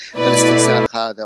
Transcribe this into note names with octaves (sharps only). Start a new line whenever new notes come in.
B2 A3 E4 B4 D5